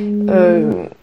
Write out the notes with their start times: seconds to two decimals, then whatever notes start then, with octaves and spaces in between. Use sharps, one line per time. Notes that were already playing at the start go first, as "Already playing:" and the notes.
Already playing: G#3
0.42 A3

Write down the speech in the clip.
Euh,